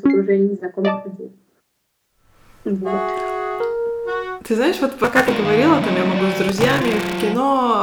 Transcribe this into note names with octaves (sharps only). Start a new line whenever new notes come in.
C#4 C7
D5 D#5 A5 D6
F#4 G#4 E5
A#4
F#4
B3 D4 F4 A#4
G2 D#3 D#4 F5
G3 A#3 C#4 E4 D#5
F#4 D5
C#3 E4
F#3 F4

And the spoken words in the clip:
в окружении незнакомых людей. Вот. Ты знаешь, вот пока ты говорила, там я могу с друзьями в кино,